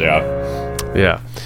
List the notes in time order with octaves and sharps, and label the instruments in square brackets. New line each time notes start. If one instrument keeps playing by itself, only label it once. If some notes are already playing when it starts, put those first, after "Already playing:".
Already playing: [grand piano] C#2 C#3 F3 G#3 C5 C#5
C#5
F5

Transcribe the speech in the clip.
Yeah. Yeah.